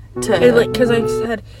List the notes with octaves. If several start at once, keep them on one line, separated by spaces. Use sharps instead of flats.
B2 F#4
A4
B2 E3 F#4
A4
B2
A2 C#3
A2 C#3
B2 A4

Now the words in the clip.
To and like because i said